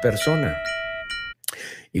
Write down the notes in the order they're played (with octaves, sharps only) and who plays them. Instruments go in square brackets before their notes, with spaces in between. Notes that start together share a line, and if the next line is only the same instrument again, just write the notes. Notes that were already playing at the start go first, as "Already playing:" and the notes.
Already playing: [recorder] E5
[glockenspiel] F6 A#6 D7 F#7
F6 A#6 D7 F#7
F6 A#6 D7 F#7